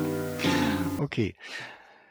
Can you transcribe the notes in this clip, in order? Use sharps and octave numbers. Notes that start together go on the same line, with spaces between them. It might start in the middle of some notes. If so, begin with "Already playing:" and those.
Already playing: G2 D#3 G3 B3 D#4
F#2 D3 F3